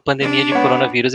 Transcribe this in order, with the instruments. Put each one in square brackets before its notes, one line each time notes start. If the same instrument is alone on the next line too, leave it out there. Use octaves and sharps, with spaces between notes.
[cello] D4
[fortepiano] B3 C#5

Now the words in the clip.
pandemia de coronavírus.